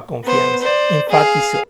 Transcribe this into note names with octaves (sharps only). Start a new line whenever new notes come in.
B3 C5
C5 D5
G#4 F5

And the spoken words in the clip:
confiança. Enfatizo